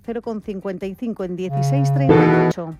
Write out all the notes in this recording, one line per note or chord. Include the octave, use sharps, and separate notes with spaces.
C#3
B2 D#3 E3 G#4 A4 B4